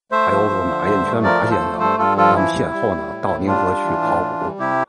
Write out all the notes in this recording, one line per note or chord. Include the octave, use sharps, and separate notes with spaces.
A3 C5 E5
F3
F3
D3
G2
A3
F3 A#4 D5
F3
A4 C5
A3
G2 A4 C5
G2 F4 A4
F3 F4 A4
E3 E4
G3
G3
G3
A2
A2
G3 D4 F4
G3
E3
A2
E3
G3
C3 E4 G4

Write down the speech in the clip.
还有个马印泉马先生，他们先后呢到宁河去考古，